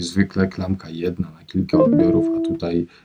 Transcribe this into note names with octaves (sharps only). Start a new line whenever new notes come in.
D#4
C5
A#3
D4
E4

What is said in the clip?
Zwykle klamka jedna na kilka odbiorów, a tutaj